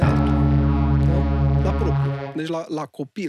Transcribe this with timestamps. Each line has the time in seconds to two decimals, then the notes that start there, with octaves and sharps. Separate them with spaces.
0.02 D2 C#3